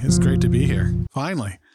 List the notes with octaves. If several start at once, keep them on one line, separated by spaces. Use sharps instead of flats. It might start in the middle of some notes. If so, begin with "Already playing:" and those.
F#1 B1 F3